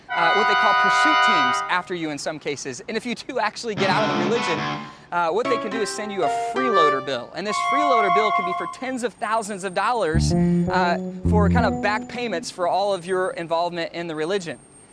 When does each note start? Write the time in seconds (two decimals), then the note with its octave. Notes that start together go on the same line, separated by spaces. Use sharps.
0.11 G4 D#5 F5 F#5 B5
3.77 C#2 G3
3.91 C#2 D3
4.35 A3 B3
4.58 D2
5.45 C#4 E4 C#5
5.71 C4 G4
6.22 A#4 F5
6.56 G4
6.73 D5
7.49 F5 C6 C#6
10.15 D2
10.31 F3
10.67 F#3
11.25 F2
11.59 B3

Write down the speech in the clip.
uh, what they call pursuit teams after you in some cases. And if you do actually get out of the religion, uh, what they can do is send you a freeloader bill. And this freeloader bill can be for tens of thousands of dollars uh, for kind of back payments for all of your involvement in the religion